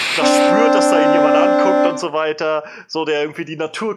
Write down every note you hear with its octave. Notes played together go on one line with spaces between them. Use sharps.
C4 D4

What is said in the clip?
das spürt, dass da ihn jemand anguckt und so weiter, so der irgendwie die Natur